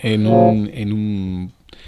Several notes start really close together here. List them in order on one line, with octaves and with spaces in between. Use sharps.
F#3 C#3 F3